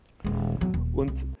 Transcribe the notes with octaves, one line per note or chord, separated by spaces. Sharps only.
D#1 G#3
E2 F#3
D#1
C2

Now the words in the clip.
Und